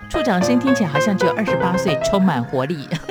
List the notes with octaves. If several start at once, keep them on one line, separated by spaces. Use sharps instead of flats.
D#5
A#2 F3 D5
C#5
C5
B4
C3 E3 C5
B4
C5
D#5
E5